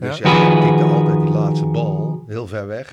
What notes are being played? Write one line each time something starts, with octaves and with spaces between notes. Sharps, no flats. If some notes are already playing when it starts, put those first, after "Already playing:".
D#3 F3 F#4 G#4 B4 B5